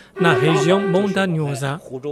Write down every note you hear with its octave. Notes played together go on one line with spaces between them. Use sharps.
F#4 G4
G4